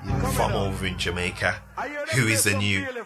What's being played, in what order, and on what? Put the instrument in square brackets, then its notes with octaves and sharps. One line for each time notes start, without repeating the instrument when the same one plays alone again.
[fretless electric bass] A#1 G2 C#3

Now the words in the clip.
from over in Jamaica. Who is the new